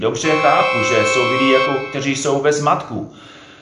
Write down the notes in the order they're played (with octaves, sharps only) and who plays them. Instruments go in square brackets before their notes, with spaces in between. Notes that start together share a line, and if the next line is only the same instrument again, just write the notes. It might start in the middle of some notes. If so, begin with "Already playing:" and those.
[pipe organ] C5 G5 C#6 E6